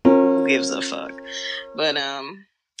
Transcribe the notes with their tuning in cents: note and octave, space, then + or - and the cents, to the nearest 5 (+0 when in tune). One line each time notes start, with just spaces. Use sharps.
C#4 -35 F4 +45 A#4 -20